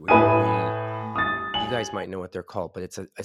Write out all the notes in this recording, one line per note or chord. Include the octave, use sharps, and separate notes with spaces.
A2 B4 E5 G#5 D#6 D#7
D#6 A6
G#5 F#7